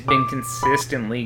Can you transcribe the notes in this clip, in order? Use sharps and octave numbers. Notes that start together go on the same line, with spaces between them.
D6
B5